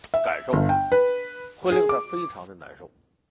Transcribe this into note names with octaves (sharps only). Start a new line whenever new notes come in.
E5
G1
G5
B4
G#4
D6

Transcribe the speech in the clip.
感受啊，会令他非常的难受。